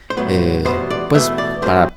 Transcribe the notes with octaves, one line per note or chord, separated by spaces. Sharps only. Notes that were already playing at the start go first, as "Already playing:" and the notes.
C5
A2 F#3 B3 B4
E2 B2 G3 B3 C5
D5
E2 B2 A3 E5
D5
G2 F#3 C4 C5